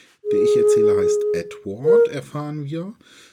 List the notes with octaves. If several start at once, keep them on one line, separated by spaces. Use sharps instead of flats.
G#4
A#4